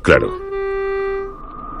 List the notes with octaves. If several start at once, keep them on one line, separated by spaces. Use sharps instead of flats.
F4
F#4
G4
G4